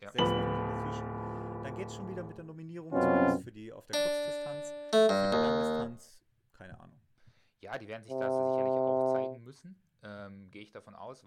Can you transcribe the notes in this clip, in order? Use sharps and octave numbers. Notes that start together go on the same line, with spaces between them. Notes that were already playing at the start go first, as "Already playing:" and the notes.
D1 F3 B3 B5 F#7
C2 F#2 B2 C4 C#4 F4
D4
A3
G2
D#2
C3